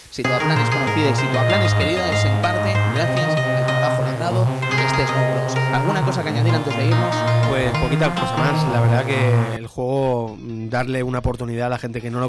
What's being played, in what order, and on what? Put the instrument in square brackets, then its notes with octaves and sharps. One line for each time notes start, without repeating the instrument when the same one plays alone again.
[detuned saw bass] C3 [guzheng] G#4
[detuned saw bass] D#3 [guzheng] A#4
[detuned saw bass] A#2 [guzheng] C5
[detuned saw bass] C3 [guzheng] G#4
[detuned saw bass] G#2 [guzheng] A#4
[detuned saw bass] A#2
[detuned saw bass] C3 [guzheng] C5
[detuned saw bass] A#2 [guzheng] D#5
[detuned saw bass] G#2 [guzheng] F5
[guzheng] D#5
[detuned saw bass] F2 [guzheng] F5
[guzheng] D#5
[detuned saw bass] G#2 [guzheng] F5
[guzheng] D#5
[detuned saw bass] G#2 [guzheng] C5
[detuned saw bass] A#2
[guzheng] D#5
[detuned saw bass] C3
[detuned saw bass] D#3 [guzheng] D#5
[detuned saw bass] C3 [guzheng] D#5
[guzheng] D#5
[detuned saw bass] C3
A#2
A#2
C3
[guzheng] C5
G#4
A#4
G#4
D#5
A#4
[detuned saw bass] D#3
C3
G#2
A#2
[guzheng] F4
F4
D#4
D#4
F4
F4
[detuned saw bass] D#3 [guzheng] F4
[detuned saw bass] D#3
F3
[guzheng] C4
[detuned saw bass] D#3 [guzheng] A#3
[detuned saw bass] D#3
A#2
A#2